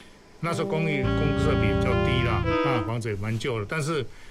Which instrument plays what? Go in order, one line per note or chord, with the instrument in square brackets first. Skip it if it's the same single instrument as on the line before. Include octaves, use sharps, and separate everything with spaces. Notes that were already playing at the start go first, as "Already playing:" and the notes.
[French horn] G3
[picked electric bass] A1 [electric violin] C#4
[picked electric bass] E1 A1
[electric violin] F4
[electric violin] D#4 E4 [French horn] B4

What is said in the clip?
那时候公寓公设比比较低啦，那房子也蛮旧的，但是